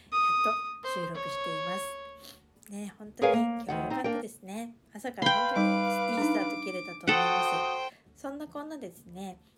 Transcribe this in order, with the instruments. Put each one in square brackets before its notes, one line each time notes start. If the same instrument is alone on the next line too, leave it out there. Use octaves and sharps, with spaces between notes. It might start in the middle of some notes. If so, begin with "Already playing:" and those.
[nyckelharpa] D#6
C5
C#5
[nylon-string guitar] G#4 A#4 B4 C#5 F5 G#5
A#3
D2 D#3 F#5
C4 D#4
A#3 D4 A#4 G5
[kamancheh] B4 F5 [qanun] G5 C6 [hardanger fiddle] B5
[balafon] G3 D#4 [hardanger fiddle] D6
[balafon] D4 D#4
[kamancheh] F#4 D#6 [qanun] A4 F#5 [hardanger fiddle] C5 G5